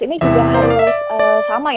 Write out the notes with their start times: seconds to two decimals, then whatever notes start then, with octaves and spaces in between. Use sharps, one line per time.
0.21 E2 C3 E3 E5
0.54 C5
0.62 D5
0.70 F5
0.79 E5
0.87 D5
1.19 D5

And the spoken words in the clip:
ini juga harus uh, sama